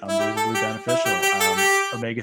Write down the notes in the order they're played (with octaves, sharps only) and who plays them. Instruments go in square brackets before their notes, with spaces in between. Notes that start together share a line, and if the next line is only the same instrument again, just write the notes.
[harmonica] E4
G4
A4
G4
E4
G4
G4
A4
G4